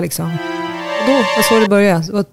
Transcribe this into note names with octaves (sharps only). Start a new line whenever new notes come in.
F3 E4 G5 B5
C#5 D5 A5 A#5 C6